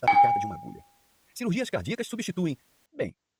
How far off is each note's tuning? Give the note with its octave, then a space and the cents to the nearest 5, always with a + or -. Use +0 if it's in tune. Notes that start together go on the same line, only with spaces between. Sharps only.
G#5 -45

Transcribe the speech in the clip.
da picada de uma agulha. Cirurgias cardíacas substituem, bem,